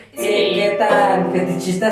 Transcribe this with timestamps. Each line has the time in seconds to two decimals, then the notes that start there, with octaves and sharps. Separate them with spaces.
0.18 A#2 D5
0.89 C3 F3 B4 C#5